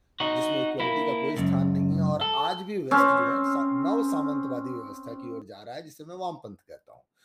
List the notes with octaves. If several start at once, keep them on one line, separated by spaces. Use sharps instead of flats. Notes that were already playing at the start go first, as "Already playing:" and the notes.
D#4 F#4
A#3 E4
C#2 F#2
A4
C4 C#4